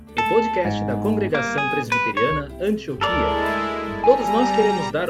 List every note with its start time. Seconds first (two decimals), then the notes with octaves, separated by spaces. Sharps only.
0.18 A4
0.65 G#2
1.34 A#3
1.58 G#4
1.92 B4
2.17 C#5
3.01 G#3 E4 A4 A#4 D5
4.04 G3 G#5 A#5